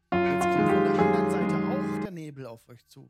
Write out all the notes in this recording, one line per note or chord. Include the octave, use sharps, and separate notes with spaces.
F#2 F4
F4
D#3 G#3
G4
F#2 G#4
D#3 G#3